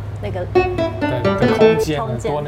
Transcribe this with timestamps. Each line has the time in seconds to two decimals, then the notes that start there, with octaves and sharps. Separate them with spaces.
0.55 F#4
0.78 E4
1.01 D4
1.25 G3
1.42 B3
1.48 A3
1.61 A3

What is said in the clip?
那个？的的空间，空